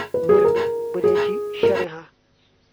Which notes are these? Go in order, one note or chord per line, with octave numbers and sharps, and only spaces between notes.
B4
G#4
A#4
G#4
A#4